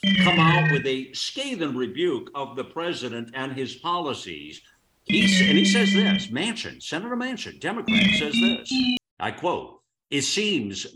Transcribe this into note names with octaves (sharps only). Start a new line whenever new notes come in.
G3
F#3
F3
E3
D#3
G#3
G3
F#3
G3
A3
G#3
G3
G#3
A#3
C4
B3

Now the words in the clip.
come out with a scathing rebuke of the president and his policies He's, and he says this Manchin, Senator Manchin, Democrat, says this I quote, it seems